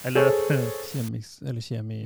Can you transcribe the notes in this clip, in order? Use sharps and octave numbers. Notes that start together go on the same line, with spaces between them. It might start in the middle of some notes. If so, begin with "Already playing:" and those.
G#4 A4 C5 C#5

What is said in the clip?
Eller Kjemiks, eller kjemi...